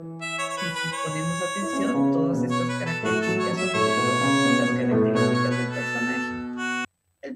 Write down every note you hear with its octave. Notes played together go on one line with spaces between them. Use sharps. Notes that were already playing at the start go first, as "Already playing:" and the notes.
Already playing: E3
E5
C#5
C#5
B4
B4
C#5
E4
C#4
B3
C#3 C#4
B2 B3
C#5
B4
A4
A2 A3 F#4
A4
F#3
C#5
F#3
E5
A2 A3 C#5
B2 B3
C#3 C#4
B2 B3
B2 B3
B3
A2 A3
B2 B3 C#5
C#5
B4
A4
F#4